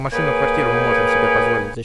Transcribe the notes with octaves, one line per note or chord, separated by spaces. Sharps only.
A#3 G#4 B4 C#5 G5 G#5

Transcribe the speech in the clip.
машину, квартиру мы можем себе позволить за